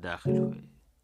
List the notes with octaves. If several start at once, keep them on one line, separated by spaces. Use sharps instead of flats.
C#3 F#3 A3